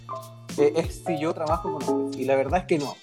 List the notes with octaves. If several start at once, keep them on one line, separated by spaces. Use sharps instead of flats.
E5 C6 D6
D#4 F4 F#4 A4
C#5 E5 F#5
G#5 D6 D#6
G4 A5
C#4 G#4 E5 A5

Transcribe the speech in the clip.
eh, es si yo trabajo con hombres. Y la verdad es que no.